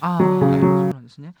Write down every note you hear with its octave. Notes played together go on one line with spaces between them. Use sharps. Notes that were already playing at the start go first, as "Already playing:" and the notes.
F#3
C#3
F#3